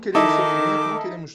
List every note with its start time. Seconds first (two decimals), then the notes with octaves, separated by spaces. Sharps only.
0.15 D#3 D#4 E4 A4 D6